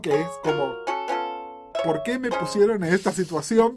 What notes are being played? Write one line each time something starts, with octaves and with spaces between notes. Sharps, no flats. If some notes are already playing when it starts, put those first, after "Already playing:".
G#4 C#5
F#3 F4 F#4 A#4
C#4 F#4 A4
B3 C#4 F4 A4
C#5 E5
C#4 D#4 G#4 C5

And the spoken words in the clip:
Que es como, ¿por qué me pusieron en esta situación?